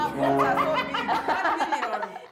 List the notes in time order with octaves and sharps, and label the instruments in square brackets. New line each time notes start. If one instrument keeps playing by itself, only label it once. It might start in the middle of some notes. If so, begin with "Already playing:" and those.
Already playing: [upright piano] C#2 C3 E3
[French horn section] C#3
[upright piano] F#1 E2 C#3 F#3 C#4